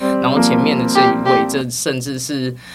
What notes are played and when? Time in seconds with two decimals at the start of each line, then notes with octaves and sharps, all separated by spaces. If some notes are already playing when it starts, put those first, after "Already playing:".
Already playing: G3 C4
0.37 F3 A#3
0.95 G4
1.26 G4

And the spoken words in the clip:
然后前面的这一位，这甚至是